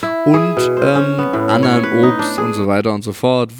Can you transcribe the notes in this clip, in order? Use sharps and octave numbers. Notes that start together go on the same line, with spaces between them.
E4
G#4
B2
C5
C#4
B3
A2
C#5
B4
D#4
D4
G#4